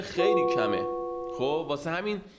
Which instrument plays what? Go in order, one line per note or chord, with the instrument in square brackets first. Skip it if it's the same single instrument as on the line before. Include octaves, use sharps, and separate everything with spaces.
[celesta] F4 F#4 B4 F#5 C#6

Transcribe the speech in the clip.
خیلی کمه. خب واسه همین